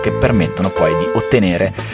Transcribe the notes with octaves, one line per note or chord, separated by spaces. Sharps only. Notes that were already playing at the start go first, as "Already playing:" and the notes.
Already playing: A4 C5
A4 C5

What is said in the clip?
che permettono poi di ottenere